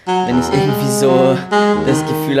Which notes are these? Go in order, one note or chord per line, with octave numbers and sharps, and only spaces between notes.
F#3
E2
G3
G#3
F#3
G#3
D#2
D#3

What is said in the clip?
wenn ich irgendwie so das Gefühl